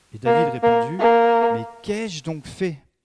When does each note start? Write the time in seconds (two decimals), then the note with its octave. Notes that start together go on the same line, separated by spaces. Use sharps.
0.26 A#3
0.63 A#3
1.00 A#3